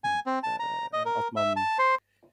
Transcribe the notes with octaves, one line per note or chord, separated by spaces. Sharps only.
G#5
C4
A5
A#5
D#5
A#4
E5
A5
C5